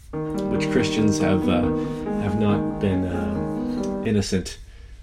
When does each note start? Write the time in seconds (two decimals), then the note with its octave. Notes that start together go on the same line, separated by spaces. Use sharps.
0.13 D#3
0.34 G3
0.56 D#3
0.78 D#3
0.98 D#3
1.20 D#3
1.41 B3
1.63 D#3
1.84 D#3
2.06 G#3
2.28 G#3
2.49 D#3
2.70 D#3
2.91 C#4
3.13 G#3
3.35 D#3
3.56 B3
3.77 G3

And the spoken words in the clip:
which Christians have uh, have not been um, innocent